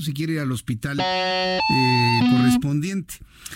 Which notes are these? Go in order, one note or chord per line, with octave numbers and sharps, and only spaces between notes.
C#5 F#5
A5
B3